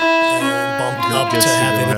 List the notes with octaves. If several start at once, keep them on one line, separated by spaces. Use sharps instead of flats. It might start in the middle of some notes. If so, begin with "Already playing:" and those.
Already playing: E4
C#4
F4
E4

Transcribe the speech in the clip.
and bumped Go- up to to heaven into